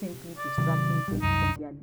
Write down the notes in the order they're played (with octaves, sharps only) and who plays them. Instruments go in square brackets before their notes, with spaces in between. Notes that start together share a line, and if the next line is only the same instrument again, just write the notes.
[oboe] D5
[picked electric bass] C3 D#3 F#3
A#1 G3
[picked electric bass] C2 F#2 [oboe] D#4